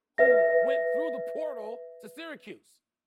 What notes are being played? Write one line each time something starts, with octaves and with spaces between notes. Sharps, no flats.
B4 E5 A#6